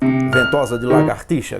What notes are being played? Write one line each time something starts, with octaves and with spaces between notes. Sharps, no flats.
C3
F6
D#3